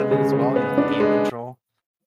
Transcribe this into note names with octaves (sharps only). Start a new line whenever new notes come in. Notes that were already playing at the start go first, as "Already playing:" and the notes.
Already playing: C#3 G#3 B3
C#3
C#3
B3
D4
G#3